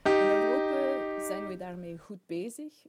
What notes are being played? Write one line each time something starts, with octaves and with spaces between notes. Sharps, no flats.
D#4 G4